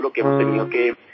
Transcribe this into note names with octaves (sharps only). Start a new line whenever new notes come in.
C#3 F4